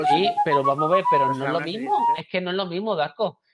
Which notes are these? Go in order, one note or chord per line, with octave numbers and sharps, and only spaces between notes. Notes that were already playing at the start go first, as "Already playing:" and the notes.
F#5
G#5
F5
G#5
B5
C#6
D#6
C#6
B5
G#5
A#5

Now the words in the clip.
o Sí, pero vamos a ver, pero no es lo serie mismo. Es que no es lo mismo, Darko.